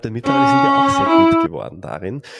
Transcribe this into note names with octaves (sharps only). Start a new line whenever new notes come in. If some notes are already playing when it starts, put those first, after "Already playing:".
C#4
E4